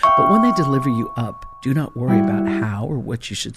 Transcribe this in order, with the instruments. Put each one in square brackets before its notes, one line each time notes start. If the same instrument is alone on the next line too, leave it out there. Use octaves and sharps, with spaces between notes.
[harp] E5 F5 G5 [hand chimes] C#6
[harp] G3 E4 F#4